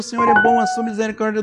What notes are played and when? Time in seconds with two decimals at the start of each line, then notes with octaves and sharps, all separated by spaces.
0.18 C6
0.27 G#5
0.36 F#6
0.45 F#5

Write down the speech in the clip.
Senhor é bom, a sua misericórdia